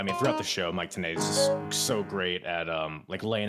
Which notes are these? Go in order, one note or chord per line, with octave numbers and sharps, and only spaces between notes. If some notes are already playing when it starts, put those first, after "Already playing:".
Already playing: G3
F4
D#4
G#2 D#3 G#3
C#4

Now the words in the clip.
I mean, throughout the show, Mike Tenay is just so great at um like laying